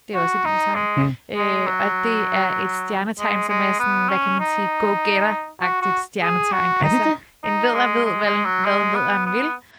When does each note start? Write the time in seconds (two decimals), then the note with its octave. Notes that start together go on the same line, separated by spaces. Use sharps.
0.15 F#4
0.45 D#4
0.75 G#3
1.36 G#3
1.67 F#3
3.19 G#3
3.48 G#3
3.79 B3
4.09 C#4
4.40 D#4
5.61 F#4
5.81 F#4
6.22 G#4
6.52 F#4
6.83 D#4
7.43 D#4
7.74 G#3
8.05 G#3
8.25 G#3
8.45 F#3
8.65 G#3
8.95 B3
9.26 B3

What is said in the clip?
Det er også et ildtegn. Mm. Øh, og det er et stjernetegn, som er sådan, hvad kan man sige, go-getter-agtigt stjernetegn. Er det det? En vædder ved, hvad, hvad vædderen vil.